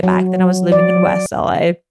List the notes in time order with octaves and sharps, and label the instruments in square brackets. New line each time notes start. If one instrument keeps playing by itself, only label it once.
[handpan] F#3
D5